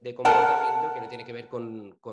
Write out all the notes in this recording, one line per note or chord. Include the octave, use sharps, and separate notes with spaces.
A4 A#4 F#5